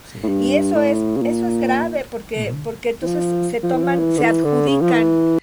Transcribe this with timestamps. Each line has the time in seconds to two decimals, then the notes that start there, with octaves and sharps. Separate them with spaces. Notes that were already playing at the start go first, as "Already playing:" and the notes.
0.23 A2
0.29 G2
0.75 A2
1.17 C#3
1.22 A#2
3.02 E3
3.07 F3
3.63 F3
3.74 E3
3.84 F3
3.99 E3
4.18 D3
4.23 E3
4.45 D3
4.68 C#3
4.81 F3
4.92 E3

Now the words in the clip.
Sí. Y eso es, eso es grave, porque, porque entonces se toman, se adjudican